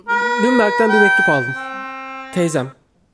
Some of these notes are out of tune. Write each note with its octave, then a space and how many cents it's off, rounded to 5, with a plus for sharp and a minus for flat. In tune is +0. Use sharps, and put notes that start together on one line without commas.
B4 -40
G5 -20
C4 +25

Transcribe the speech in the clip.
Nürnberg'den bir mektup aldım. Teyzem.